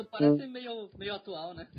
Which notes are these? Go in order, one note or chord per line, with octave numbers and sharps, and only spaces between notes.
D3